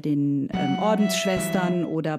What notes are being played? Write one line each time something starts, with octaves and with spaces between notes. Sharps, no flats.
F#3 G3 F#5
E5
E3 F#3 G3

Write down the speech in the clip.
den ähm, Ordensschwestern oder